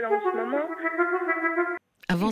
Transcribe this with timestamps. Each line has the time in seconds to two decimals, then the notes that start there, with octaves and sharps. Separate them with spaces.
0.09 G#4
0.24 F#4
0.53 E4
0.68 E4
0.82 E4
0.97 F4
1.12 F#4
1.26 E4
1.41 E4
1.56 F4